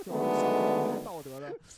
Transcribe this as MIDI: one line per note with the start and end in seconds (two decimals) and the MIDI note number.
0.11 1.03 50
0.11 1.03 51
0.11 1.03 54
0.11 1.03 56
0.11 1.03 57
0.11 1.03 59